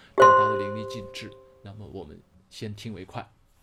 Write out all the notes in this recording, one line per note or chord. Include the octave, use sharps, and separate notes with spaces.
G4 C5 C6